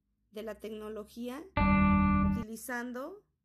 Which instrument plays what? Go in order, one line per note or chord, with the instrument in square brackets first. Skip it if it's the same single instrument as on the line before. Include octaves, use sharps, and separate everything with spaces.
[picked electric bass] F1 D#2 G3 [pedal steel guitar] D4